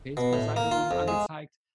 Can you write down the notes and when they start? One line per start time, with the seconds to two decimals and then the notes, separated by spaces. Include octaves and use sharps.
0.17 B2
0.33 A2
0.56 A#3
0.71 F4
0.91 F2
1.08 G#3